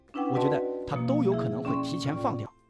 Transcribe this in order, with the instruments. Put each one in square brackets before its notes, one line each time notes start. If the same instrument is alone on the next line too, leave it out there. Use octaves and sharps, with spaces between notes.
[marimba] C#4 D4 E4 B4 F#5 G5
F#4 B4 D5 D#5 A5 C6
B2 F3 A#3
E4 G#4 E5
C#4 D5 G5 C6 C#6
A2 F4 D5 G5 C#6